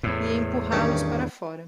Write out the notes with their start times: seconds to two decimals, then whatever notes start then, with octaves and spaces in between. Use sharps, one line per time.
0.03 E2 A2
0.72 G2 D#3 C#4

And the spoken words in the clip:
e empurrá-los para fora.